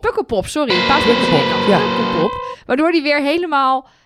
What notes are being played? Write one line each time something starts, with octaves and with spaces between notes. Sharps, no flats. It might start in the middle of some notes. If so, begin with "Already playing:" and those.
F#3 A#3 B4 C5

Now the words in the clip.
Pukkelpop, sorry. Paaspop is in Nederland. ja. Pukkelpop. Waardoor die weer helemaal,